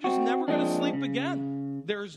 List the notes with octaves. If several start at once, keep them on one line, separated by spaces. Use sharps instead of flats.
C4 F#4
F3 G#3 A#3 C4 D4
C#3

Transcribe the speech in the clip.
just never going to sleep again? There's